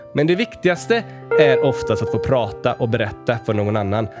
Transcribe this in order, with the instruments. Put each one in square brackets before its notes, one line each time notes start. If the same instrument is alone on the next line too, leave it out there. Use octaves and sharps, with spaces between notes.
[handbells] A#4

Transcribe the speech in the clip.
men det viktigaste är oftast att få prata och berätta för någon annan.